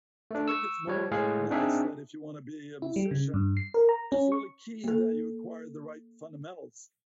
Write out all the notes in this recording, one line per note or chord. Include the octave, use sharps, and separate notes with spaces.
A3 D4
C#6 E6
F3 G3 C#5
A2 G#3 G#4 F5
C4 D4 D#4 G#4 E5
E4
G3
C#3
G2
C7
A#4
A#5
C#4
C#6
A#3 A4